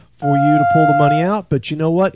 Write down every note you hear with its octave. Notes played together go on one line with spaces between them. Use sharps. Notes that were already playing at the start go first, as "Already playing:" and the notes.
F5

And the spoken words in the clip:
for you to pull the money out but you know what?